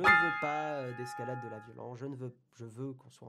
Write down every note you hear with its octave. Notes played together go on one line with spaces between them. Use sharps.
G#5 D#6 F6 A6 C7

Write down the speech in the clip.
ne veux pas euh, d'escalade de la violence, je ne veux, je veux qu'on soit